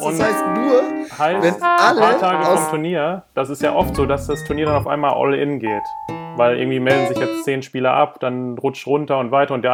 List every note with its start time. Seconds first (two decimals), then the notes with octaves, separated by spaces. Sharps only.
0.21 C#4 D#4 G4
1.32 G#2
1.62 F4
1.97 A2
2.32 D#3
3.60 D4 D5 G#5
3.81 C#2 C3 F3 D4 G#4 G5
3.94 F1 E2 C#5
4.31 D#3 A#6
4.49 E2 D3
4.67 D2 G#2 D#7
5.67 G#5 A5
6.09 E3
6.90 F4 F#4 C#5
7.16 E4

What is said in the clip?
Das heißt nur, Heißt, wenn alle ein paar Tage vom Turnier, das ist ja oft so, dass das Turnier dann auf einmal all-in geht. Weil irgendwie melden sich jetzt zehn Spieler ab, dann rutscht runter und weiter und der